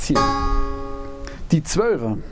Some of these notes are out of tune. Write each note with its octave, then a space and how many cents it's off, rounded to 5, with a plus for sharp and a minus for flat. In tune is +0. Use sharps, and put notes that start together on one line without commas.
C#4 +0 G#4 -30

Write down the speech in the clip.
Ziel. Die Zwölfe,